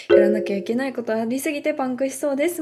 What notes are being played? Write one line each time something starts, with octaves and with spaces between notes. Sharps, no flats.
F4 G#4 C5 C#5